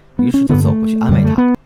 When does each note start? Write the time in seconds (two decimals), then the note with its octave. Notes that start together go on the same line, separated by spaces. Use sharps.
0.19 B3
0.34 C#4
0.49 G2 D3 B3
0.64 A3
1.09 F#2 D3 G3
1.24 A3
1.38 B3